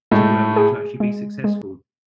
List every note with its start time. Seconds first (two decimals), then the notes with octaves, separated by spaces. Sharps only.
0.11 A2 G#3 A3
0.56 G#4
1.00 G#3
1.44 G#3